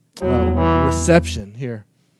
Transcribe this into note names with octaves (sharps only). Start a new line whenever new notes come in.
E2 C#3 F#3 G3 B3
E3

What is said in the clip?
uh, reception here